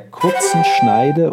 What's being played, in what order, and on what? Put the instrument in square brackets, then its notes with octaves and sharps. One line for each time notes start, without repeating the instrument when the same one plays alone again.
[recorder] B5
C5
F#5
G4
G5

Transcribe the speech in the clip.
kurzen Schneide